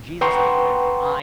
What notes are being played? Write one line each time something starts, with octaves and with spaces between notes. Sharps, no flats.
B4 F#5 G5 A#5 C6 C#6